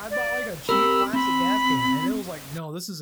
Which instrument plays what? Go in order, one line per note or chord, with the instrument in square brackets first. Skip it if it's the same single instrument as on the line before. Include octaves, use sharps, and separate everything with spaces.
[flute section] D5
[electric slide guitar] C4 G4 A#4 [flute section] B5 E6
[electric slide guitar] C4 [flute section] B5